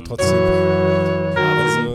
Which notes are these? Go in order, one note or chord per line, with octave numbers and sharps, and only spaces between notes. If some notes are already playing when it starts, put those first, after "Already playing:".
F#2 E3 F#4 C#5
D#3 F#4 A#4